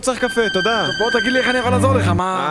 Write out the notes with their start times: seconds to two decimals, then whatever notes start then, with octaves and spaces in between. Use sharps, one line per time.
0.18 G6
1.67 G2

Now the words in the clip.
צריך קפה, תודה. בוא תגיד לי איך אני יכול לעזור לך, מה...